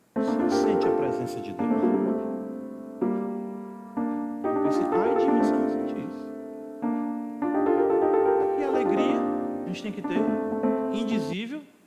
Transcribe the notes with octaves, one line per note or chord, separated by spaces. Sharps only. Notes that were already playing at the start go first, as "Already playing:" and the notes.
A3 C4
A#3 D4
D4 F4
G4 A#4
A4
A#4
F4 A4
A#3 D4
A3 C4
G3 A#3
G3 A#3
A3 C4
G3 A#3
A#3 D4
D#4 G4
D4
D#4
F4
G4
F4 A4
G4 A#4
F4 A4
A#3 D4
A3 C4
A#3 D4
D4 F4
D#4 G4
F4 A4
G4 A#4
F4 A4
D#4 G4
F4 A4
G4 A#4
A4
D#4 G4
D4 F4
C4 D#4
A#3 D4
D4
A3 C4
A3
A3
A3 C4
A3